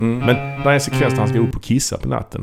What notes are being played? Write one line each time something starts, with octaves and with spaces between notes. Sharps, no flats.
C#3
C#3
C3